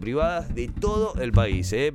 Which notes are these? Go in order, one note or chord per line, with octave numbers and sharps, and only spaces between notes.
A3
F#3
E3
C#4
D4
C#4
A3
G3
F#3
G2
F#2